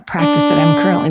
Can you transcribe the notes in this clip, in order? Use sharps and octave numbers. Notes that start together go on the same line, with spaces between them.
D4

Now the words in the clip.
practice that I'm currently